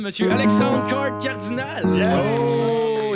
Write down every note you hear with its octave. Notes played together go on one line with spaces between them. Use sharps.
F#3
G#2 G#3
G#2 G#3
B2 B3
G#2 G#3
F#2 F#3
C#3
C#3